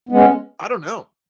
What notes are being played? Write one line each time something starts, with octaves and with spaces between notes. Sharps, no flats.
G#3 B3 C#4